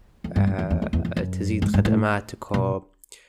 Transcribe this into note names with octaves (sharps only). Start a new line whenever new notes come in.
F2
G2
F2
E2
E2
F2
E2
F2
F#2
G#2
G2
A2
B2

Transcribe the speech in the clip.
آه، تزيد خدماتكم